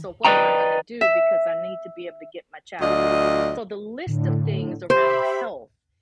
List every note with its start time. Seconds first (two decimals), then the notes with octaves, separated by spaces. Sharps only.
0.25 B4 C5 D5 D#5 G5 A#5
1.01 E5
2.79 D2 F#3 F4 D5 D#5
4.07 A2 D3
4.90 G4 C5 E5 B5